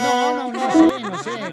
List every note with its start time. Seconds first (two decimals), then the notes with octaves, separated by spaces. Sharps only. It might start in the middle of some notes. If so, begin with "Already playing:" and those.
Already playing: B3
0.55 C4
0.68 B3
0.74 E4